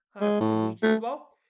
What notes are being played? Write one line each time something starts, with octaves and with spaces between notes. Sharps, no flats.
G#3
A2
A3